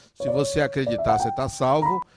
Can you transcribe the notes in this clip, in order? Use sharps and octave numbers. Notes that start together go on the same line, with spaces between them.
C#5
D5
C#5
D5
E5
F#5
G5
A#5
B5